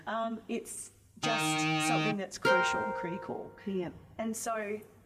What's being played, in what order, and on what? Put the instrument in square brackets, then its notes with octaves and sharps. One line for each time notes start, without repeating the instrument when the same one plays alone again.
[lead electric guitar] D#3
[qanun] A#4 C5 G5